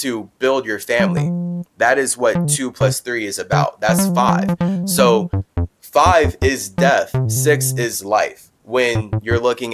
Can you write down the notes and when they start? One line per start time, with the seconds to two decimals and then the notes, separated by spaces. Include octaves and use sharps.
1.00 G3
1.08 F3
1.17 D3
1.26 F3
2.35 F3
2.44 D3
2.81 C3
3.53 D3
3.89 F3
3.99 G3
4.09 F3
4.19 G3
4.29 F3
4.39 G3
4.49 F3
4.61 F3
4.68 G3
4.76 F3
4.84 G3
4.91 F3
4.99 G3
5.06 F3
5.13 G3
5.21 F3
5.33 G2
5.57 F2
6.06 F2
6.24 F2
6.42 F2
6.78 F3
7.14 C3
7.25 A2
7.36 C3
8.95 A2
9.13 A2
9.31 G2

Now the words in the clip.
to build your family. That is what 2 plus 3 is about. That's 5. So Five is death, six is life. When you're looking